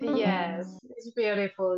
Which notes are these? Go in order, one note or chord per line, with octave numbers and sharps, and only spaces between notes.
C#4
D4
C4
F#4
F#3